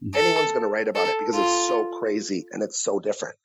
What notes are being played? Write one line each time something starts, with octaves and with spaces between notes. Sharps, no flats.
A4
A4
F4